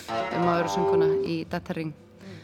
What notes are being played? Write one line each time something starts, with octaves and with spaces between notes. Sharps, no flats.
A2
F#3
A#2
B2
G2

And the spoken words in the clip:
um að vera söngkona í Dead Herring